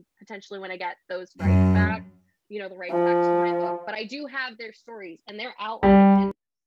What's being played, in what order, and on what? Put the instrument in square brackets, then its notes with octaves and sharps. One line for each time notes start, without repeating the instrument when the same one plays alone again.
[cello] F#2
[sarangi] F3
[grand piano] G3